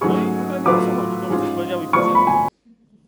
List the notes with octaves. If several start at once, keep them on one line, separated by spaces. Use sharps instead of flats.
G#2 F#3 A3 C#4 G#4 C#6
A2 F#3 A3 F4 B4 D6
G#2 G#3 C#4 F4
F3 A3 F4 B4 D5 C#6
B5
G#5